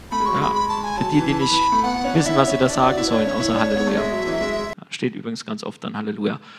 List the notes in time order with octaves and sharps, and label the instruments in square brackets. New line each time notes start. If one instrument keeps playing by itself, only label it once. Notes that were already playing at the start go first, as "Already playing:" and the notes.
[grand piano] A3 [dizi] B5
[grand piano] G#3
[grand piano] F#3 [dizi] C#6
[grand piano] G#3 [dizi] B5
[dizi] B5
A5
G#5
[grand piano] F#3 [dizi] A5
[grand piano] E3
E3
[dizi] B5
[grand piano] E3
A3
[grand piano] B3 [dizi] F#5
[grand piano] B3
C#4
[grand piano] D4 [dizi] D5
[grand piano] E4 [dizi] E5
[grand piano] C#4
[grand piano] D4 [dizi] D5
[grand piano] F#4
E4
[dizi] B4
[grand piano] D4 [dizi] C#5
[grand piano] C#4
E4
D4
D4
B3
[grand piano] A3 [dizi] D5
[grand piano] G#3 [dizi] E5
[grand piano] F#3
E3
F#3
G#3